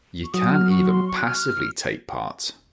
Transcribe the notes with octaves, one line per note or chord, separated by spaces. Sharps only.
C#6
F#3 D#6
F6
C#6
C6
C#6
F#6
F6